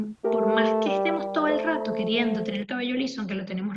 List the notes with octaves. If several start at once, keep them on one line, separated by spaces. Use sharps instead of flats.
A3 G4 A#4
G3
G3
D5
A3 A4 C5
A3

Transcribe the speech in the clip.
por más que estemos todo el rato queriendo tener el cabello liso, aunque lo tenemos